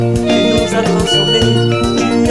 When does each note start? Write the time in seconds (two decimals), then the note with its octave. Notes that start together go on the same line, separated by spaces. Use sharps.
0.24 D#5 F5
0.66 A4
1.06 F#6
1.71 E6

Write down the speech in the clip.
tu nous as transformés, tu